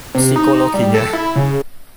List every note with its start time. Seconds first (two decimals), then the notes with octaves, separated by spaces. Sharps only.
0.15 C3
0.36 D#4
0.53 D#4
0.74 G3
0.94 A4
1.13 E4
1.36 C#3